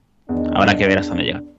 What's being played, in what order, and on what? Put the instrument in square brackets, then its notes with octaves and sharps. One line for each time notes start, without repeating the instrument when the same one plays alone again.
[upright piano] E2 [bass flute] D#3 [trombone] D4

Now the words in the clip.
habrá que ver hasta dónde llega.